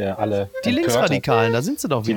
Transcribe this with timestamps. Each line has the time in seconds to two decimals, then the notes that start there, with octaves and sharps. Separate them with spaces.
0.16 C#5
0.54 C5
0.63 C#5
0.72 D5
0.82 C5
0.91 B4
1.29 A#4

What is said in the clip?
äh, alle. Die Linksradikalen, hat. da sind sie doch wieder.